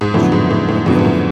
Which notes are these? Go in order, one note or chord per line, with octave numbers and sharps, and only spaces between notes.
G#2
F2 A2 D3 F#3 B3
G#2
A2
A2
F2 G#2 D3 F#3 B3
G#2
A2